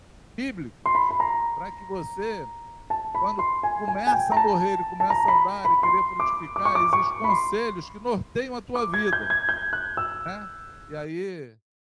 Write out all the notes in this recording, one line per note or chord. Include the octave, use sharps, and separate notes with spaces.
C6
B5
B5
A#5
A5
B5
C6
G#5
G#5
G#5
G5
A#5
A5
A5
A#5
B5
B5
C6
D6
D6
C#6
D6
C#6
B5
C6
D6
G#6
G6
G#6
G6
F#6
E6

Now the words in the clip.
bíblicos para que você, quando começa a morrer e começa a andar e querer frutificar, existem conselhos que norteiam a tua vida. Né? E aí,